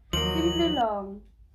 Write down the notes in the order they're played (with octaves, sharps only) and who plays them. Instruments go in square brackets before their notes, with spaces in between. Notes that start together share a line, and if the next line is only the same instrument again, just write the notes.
[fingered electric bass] D#2 [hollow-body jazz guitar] F3 A#3 [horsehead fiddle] F#3 D#5 [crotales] F#7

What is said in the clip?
simple lang.